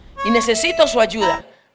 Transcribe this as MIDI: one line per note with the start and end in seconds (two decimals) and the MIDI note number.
0.18 0.42 73
0.53 0.96 76
1.21 1.34 64
1.21 1.34 82